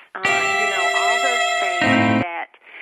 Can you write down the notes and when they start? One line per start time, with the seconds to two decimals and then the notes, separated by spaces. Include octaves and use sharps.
0.25 G4 E5 F5
1.82 A2 C4 D#4